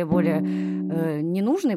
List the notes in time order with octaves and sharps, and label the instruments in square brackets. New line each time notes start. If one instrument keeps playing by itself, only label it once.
[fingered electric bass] F#3 C#4 D4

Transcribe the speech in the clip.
и более э, ненужной,